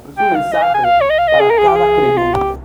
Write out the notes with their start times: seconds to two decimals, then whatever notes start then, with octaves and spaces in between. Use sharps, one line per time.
0.18 G5
0.36 F5
0.52 D#5
0.62 F5
0.74 G#5
0.85 F5
1.01 C#5
1.10 D#5
1.18 F5
1.28 D#5
1.40 G#4
1.51 A#4
1.59 G#4
1.68 G4
1.75 G#4
2.17 F4
2.34 G4